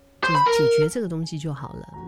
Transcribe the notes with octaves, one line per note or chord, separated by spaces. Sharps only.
C5
B5
A#4